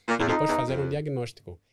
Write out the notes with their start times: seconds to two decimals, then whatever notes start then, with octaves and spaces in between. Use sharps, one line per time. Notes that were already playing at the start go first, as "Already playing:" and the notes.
0.09 A#2
0.20 E2
0.29 F2 D#4
0.49 E2
0.67 F2